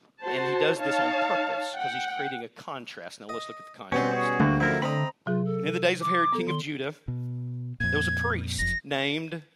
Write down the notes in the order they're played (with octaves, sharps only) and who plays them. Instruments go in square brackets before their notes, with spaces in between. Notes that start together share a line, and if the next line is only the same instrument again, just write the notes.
[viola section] F#4 C5 A5
D#4 C#5 F5 A5
F#5 G5
[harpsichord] D#5
[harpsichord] B2 G3 C6 [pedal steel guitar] C4 C#4
[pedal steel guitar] C#4 F#4 G#4
[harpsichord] D2 [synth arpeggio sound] D3 A3 [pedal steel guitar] G3 A#3 F#4
[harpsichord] F#2 F3 [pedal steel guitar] E4 A#4
[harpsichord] C4 D#5 [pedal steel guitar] A#5 B5
[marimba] C3 F#3 G#4 [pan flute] F4
[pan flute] A4
D6
[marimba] B3 A4
[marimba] D#3 [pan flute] C6
[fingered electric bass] B2
[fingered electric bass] F2 A#2 [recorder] G#6
[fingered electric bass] F#1 F2 [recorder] A#6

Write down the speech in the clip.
And he does this on purpose because he's creating a contrast. Now let's look at the contrast. And in the days of Herod, king of Judah, there was a priest named